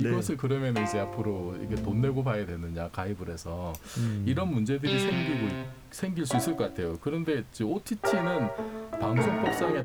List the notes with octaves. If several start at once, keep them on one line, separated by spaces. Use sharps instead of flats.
G2 F3
C2 A#2 A3
G3
C3
C#4 E4 F#5
G4 A#4 C#5 E5
A3
E4
G#1 A2 A3 A#4 C#7
A1 F#5 A#6 F7
F3 G#4